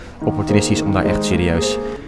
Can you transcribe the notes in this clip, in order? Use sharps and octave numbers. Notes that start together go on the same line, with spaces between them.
D#3
A#3 G#4 C5
D#3
G#3 D#4 G#4 C5
A#3
G#4 C5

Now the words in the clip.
opportunistisch om daar echt serieus